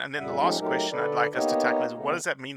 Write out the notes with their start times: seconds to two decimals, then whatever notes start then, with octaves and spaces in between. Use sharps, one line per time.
0.18 F2 A#2 G3 E5 F#5
0.38 F3 G#3 A3 C#4 D#4 G4
0.60 F#3 A3 D#4 G4 A#4
0.91 D3 A4 B4 D5
1.35 A#3 B3 D#4 G4 C#5 D#5
1.96 C#3 A3 B3